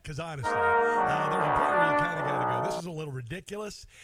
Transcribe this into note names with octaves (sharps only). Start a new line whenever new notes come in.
G#2 A#3 D#4 A#4
D#3 F#3 G#3 D4 F#4
D2 B2
D4
B1